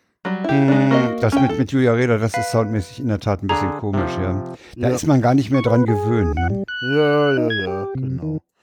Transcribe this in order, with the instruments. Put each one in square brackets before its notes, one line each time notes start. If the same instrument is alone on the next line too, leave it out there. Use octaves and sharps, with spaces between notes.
[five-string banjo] F#3 G3
E4 G4
G#3 D4
A#3 F#4 A#4 C5 D#5
C#4 G5
A4
[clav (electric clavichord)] B4 [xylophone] F5
[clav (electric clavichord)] D3 G#4 [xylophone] A#5
[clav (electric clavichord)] C3 F3
[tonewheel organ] C#6
B4
G#4
F#5
G3
F#6
D#4
G#6
G4
C3
D#3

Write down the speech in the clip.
Mm, Das mit, mit Julia Reda, das ist soundmäßig in der Tat ein bisschen komisch, ja. Da Ja. ist man gar nicht mehr dran gewöhnt, ne? Ja, ja, ja, genau.